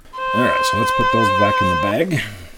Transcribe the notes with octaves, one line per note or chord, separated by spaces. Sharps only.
C5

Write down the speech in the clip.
All right, so let's put those back in the bag